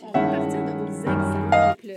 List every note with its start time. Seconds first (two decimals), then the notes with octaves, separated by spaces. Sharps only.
0.14 G2 D#3 G#3 C#4 E4 E5 F#5
1.06 F#2 D#3 G3
1.52 D#5 F5